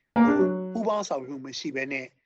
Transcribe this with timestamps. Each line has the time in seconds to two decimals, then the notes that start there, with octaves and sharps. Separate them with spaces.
0.16 A#3
0.27 D4
0.39 F#3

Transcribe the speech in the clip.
ဟိုပူးပေါင်းဆောင်ရွက်မှုမရှိဘဲနဲ့